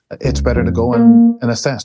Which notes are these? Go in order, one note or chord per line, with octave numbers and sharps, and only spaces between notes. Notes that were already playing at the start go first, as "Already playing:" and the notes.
C#2
F2
A#3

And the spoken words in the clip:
it's better to go and, and assess.